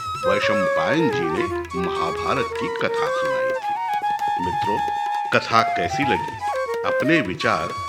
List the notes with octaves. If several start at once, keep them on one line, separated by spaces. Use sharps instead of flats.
C5
C#5
A#4
G#4
G4
F4
F4
G4
G#4
G4
A#4
A#4
A#4
C5
G#5
A#5
G#5
G#5
G#5
A#5
G#5
A#5
G#5
F5
G5
G#5
A#5
G#5
C5
A#4
C5
D#5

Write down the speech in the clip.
वैशंपायन जी ने महाभारत की कथा सुनाई थी। मित्रों, कथा कैसी लगी? अपने विचार